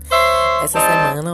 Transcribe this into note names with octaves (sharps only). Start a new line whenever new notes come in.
C5 C#5 E5 C6
G3 C4 D#4 A5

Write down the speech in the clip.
Essa semana